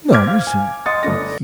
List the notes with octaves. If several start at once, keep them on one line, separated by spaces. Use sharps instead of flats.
C5 D6 F6 G#6
F5 F6
G#5
D#5 F#5 C6 D#6 A6 C#7
G1 A3 D4 A#6
D5